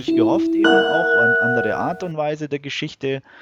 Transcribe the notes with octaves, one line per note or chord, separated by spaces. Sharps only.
E4
A#4 E5 F#5 F#6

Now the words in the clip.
ich gehofft eben auch an andere Art und Weise der Geschichte